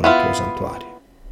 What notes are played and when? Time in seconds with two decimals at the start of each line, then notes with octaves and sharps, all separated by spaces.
0.04 B3 E4 F4